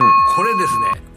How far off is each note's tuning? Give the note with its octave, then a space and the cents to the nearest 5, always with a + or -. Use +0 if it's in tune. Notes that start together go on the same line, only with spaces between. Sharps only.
C#6 -30